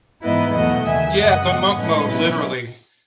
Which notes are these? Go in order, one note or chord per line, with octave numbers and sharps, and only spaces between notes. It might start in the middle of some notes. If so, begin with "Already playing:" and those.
G#2 E3 B3 E4 B4 D#5
E2 B2 F#3 A3 D#5 F#5
D#2 C#3 E3 E5 G#5
F#2 C#3 G#3 D#5 F#5
A2 F#3 B3
A2 G#3 C#4 E4 B4 D#5
B2 F#3 C#4 E4